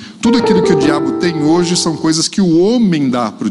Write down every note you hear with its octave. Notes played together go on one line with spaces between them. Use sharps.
A#4
A#4
A4
G4
E4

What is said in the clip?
Tudo aquilo que o diabo tem hoje são coisas que o homem dá para o